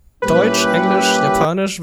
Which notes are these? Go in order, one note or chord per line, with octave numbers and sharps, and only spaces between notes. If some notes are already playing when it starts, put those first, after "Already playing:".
A#2 G3 C#4 E4 G4 B4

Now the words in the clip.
Deutsch, Englisch, Japanisch?